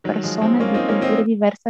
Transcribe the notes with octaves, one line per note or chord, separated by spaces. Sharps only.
D#3 F#3
F3 G#3
G#3 C4
A#3 C#4
F4
C4 D#4
A#3 C#4
C4 D#4